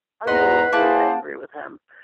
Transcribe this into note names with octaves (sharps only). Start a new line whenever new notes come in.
E2 G#2 B4 D#5 F#5 A#5 C6
A#3 E4 G#4 C5 F#5 A5